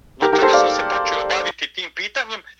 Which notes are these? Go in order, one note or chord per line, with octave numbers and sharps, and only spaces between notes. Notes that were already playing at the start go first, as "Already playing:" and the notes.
G4 A#4
G4 A#4
A4 C5
D5 F5